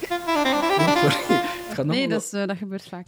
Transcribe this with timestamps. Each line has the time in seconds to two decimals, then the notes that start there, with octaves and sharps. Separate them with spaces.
0.11 F4
0.28 E4
0.36 D4
0.45 C4
0.53 D4
0.62 E4
0.70 G4
0.79 E4
0.87 D4
0.96 F4
1.29 F4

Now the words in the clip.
Oh, sorry. Het gaat Nee, dat, is, eh, dat gebeurt vaak.